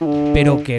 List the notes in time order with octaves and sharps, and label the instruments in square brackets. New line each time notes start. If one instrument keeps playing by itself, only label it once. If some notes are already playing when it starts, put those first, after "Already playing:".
[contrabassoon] E3
D3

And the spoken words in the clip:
pero que